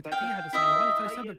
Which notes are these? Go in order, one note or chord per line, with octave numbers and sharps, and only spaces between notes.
F5 G5
E4 D#5 E5